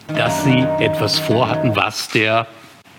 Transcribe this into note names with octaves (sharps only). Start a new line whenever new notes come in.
D#3
A3
F#2 A#3
D4
D#3
F#4
F#2 D#4
D#3
F#2
D#3
F#2 A3
A3
D#3
F#3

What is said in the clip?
dass sie etwas vorhatten, was der,